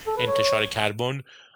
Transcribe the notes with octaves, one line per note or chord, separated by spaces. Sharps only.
A4
B4
C#5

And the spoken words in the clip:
انتشار کربن